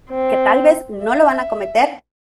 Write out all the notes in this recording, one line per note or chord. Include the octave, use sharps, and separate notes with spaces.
C4
E5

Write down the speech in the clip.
que tal vez no lo van a cometer